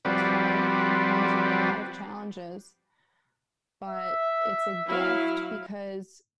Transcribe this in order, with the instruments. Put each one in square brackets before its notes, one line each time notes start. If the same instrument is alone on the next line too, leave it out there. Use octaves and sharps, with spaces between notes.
[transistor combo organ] F3 G3 C4 F#4 B4 D5
[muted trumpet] E5
[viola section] F#3 E4 F5